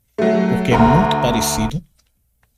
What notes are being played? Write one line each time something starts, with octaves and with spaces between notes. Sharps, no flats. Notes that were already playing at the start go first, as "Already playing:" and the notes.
F#3 A3
D2 A#5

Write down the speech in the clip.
porque é muito parecido.